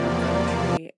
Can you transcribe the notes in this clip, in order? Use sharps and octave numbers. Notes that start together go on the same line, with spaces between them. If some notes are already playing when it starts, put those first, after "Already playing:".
Already playing: E2 C3 F3 A#3 D5
A5